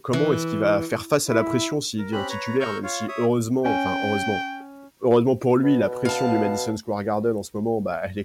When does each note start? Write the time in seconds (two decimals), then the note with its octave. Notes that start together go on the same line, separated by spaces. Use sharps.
0.13 E3
1.27 E4
1.98 A#4
2.12 C4 C#4 G4 B5 F#6
2.29 B4 C#5 A#5
2.60 A#5 C#6 E6 F6 G6
2.83 F4 C#5 F5
3.08 C#5 E5 D#6
3.65 C#4 G5 G#5
5.63 B2
6.05 B2 F5 A5